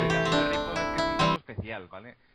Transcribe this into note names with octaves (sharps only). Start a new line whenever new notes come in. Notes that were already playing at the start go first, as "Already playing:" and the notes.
Already playing: C3 E3 A3
G4
C4
D4
D4
E4
E4
E3 G3 C4